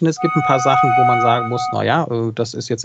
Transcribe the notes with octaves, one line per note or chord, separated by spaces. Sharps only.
F#5 D#6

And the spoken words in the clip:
Und es gibt ein paar Sachen, wo man sagen muss, naja, äh, das ist jetzt